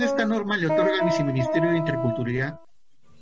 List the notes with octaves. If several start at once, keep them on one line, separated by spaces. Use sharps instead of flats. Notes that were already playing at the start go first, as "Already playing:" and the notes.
Already playing: C#4
D#4
E4
E4
D#4
E4